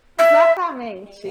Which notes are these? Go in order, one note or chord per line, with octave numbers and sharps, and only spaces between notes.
E5